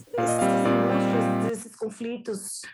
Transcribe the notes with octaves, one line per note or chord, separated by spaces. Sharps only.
A#2 F5
D#5
G3 C4 F5
A#2 D5
G3 C4
A#2